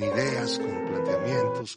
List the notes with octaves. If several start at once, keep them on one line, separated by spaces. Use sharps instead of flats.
C#5
A3 C5
A#4
C4
C3 A4
A#4
E3
B4
C4 C#5
A#2 B4